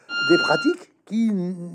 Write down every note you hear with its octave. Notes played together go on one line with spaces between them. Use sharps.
F6